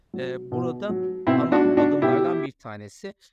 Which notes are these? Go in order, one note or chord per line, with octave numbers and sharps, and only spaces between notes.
F#3
B2
F#3
B2 C4 E4
D4 F#4
F#3
D4 F#4
B2 E4 G4